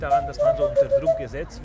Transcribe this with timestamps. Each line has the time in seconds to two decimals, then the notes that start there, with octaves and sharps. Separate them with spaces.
0.10 F5
0.39 D5
0.45 E5
0.60 D5
0.76 C#5
0.91 C#5
1.06 E5